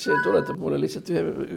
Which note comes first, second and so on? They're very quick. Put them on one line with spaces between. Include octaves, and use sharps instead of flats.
F#6 B5 G#6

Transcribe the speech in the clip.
see tuletab mulle lihtsalt ühe,